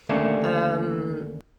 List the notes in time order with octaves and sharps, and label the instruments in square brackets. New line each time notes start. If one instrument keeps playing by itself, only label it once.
[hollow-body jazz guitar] D#2 D3 A3 A#3 C#4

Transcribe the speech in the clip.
Um,